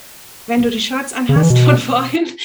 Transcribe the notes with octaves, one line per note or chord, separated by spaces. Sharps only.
C#3
D#3
E3
B2